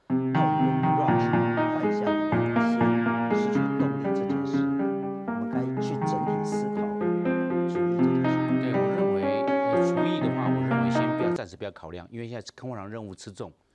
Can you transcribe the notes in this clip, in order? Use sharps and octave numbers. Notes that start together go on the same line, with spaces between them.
C3
D#3
C3
D#3
A#2
A#2
D#4
G#3
D#4
A#2
A#3
A#2
A#3
G#3
C#3
C#3
G3
C#3
C#3
G3
G3
A#3
C3
G#3
D#3
G#3
G#3
G#3
F3
C4
F3
F3
C3
D#4
C3
G3
G3
C#4
C#4
F3
D#4
C3
C3
A#3
D#4
F3